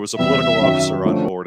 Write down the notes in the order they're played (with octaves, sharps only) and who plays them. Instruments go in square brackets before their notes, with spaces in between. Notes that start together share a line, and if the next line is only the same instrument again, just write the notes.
[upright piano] E2 C3 E3 G3 B3 [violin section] E5
[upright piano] F#2 D#3 F#3
D3 F3 A3 C#4